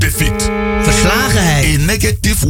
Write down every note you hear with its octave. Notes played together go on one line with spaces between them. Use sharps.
G#3 A4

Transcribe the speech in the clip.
defeat. Verslagenheid. A negative